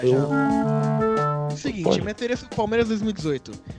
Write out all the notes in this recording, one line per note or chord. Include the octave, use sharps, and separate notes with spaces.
D3
C#4
A3
D3
A3
A4
D3